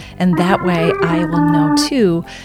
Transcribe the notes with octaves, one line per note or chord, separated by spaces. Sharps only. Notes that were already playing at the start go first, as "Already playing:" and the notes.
D#4
F4
G#4
G4
F4
D#4
D4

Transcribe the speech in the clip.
And that way I will know too